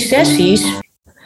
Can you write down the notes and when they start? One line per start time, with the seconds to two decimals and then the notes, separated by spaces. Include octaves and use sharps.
0.17 D3
0.64 G2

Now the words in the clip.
sessies